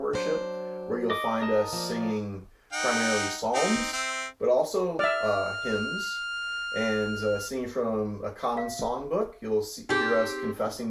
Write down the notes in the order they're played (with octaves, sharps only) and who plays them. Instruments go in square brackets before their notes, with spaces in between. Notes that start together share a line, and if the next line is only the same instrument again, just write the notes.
[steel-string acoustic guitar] F#3 D4 C5
[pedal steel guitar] D#5 D6
A#4 D#5 A5
[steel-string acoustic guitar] F3 A#3 D5
[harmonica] D#4 F#5 G5
C4 D#4
C4 C5 E5
[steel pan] D5 E5 [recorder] F6
[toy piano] F5
[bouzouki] C4 G4 [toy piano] D#4 G#4